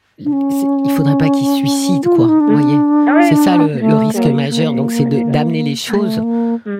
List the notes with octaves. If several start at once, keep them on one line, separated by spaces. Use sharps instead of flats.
D4
C#4
F4
E4
D#4
D4
A#3
A3
A#3
A#3
A3
A#3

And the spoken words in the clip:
il faudrait pas qu'il suicide, quoi. Vous mm. voyez, ah c'est ça le, risque majeur. Donc c'est d'amener les choses mm.